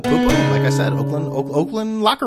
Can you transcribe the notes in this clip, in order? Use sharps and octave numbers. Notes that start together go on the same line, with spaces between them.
B3
C#3 D4 D#4